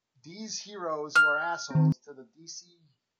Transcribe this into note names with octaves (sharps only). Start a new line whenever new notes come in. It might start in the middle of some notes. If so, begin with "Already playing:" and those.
F6
D#3 C4